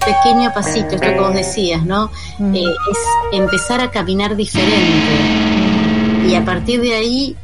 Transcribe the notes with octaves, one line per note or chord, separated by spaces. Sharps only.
C#5 G5
G1 D#3
C3 F#3
F6
D#6
A#4
A#5
A#4
D5
F6
A2 D#4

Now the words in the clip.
pequeño pasito, esto que vos decías, ¿no? Mm. Eh, es empezar a caminar diferente Mm. y a partir de ahí,